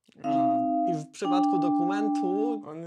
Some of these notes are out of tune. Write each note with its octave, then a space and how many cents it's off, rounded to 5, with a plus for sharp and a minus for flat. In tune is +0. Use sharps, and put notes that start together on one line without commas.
C4 +0 D#4 +0 F5 -20
D4 +0 G5 +15